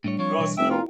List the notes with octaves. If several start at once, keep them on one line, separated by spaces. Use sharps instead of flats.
A2 G3 A3 D4 C#5
F3 C4 F4 C#5
B1 E3
F1 E5 G5
E4 F4 A#5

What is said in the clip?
Gospel.